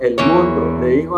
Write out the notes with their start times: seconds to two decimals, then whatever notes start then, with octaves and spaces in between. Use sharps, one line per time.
0.18 E2 E3 A#3 C#5